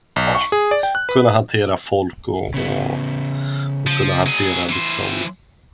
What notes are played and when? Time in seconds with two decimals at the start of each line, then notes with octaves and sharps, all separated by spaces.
0.16 B1
0.35 C#6
0.52 G#4
0.71 D5
0.83 G5
0.95 F#6
1.09 B4
2.54 C#3 B3
3.87 F3
4.27 F#3 G#4
4.69 E3 C5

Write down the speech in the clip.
ja, kunna hantera folk och, och, och kunna hantera liksom